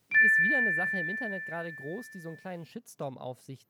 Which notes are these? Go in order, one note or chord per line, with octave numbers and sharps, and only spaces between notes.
A6 D7